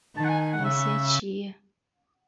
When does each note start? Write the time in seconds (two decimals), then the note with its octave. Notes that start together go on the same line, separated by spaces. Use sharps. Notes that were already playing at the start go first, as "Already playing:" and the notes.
0.17 D#3 A5
0.24 F#5
0.29 G#5
0.40 G#5
0.53 F#5
0.64 C#3 E5